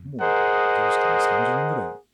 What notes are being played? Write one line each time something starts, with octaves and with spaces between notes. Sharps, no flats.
G#4 A#4 C5 D#5 F#5